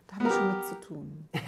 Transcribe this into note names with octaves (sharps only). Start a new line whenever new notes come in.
B3 G4 A#4